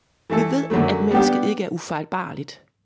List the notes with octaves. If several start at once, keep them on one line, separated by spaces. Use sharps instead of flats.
E3 A3 E4 A4
F#2 D3 F#3 A3
G3 B3 D4 G4